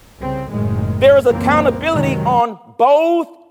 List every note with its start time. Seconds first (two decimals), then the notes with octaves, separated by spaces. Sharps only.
0.20 C2 C#3 C4
0.50 F#1 A2 D#3 G#3
1.27 C#2 F#2 A#2 E3 A#3 C4
1.92 F#2 C3 D#3 F#3 G#3